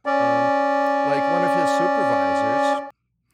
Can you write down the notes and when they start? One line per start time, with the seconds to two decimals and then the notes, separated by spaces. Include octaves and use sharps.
0.06 C#4 D5